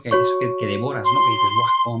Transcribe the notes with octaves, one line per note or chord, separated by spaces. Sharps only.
F#4 C#5 C#6
C6